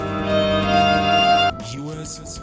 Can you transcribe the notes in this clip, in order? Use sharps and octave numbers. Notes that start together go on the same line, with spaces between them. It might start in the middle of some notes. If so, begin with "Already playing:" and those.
Already playing: G2 D#3 G3
D#5
F5
F5